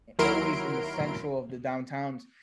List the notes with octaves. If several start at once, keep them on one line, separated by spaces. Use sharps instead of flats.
D#2 F#3 E4 A#4 C6 D7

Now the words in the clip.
always in the central of the downtowns,